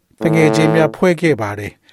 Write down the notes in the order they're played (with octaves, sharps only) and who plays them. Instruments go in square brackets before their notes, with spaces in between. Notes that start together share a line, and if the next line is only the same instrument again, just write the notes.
[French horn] A2